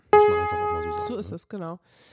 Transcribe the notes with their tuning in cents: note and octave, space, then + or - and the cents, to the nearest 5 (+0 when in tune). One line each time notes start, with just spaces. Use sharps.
G#4 +10